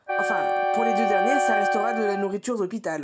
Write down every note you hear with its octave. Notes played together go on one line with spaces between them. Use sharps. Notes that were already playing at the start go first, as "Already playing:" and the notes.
F#4 D5 G5